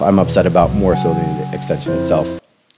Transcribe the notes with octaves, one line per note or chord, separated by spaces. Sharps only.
E2 B2 D#3
C2 A2 C3 F#3
C#3 F#5 G#5
F2 E4 C5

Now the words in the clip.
I'm upset about more so than the extension itself.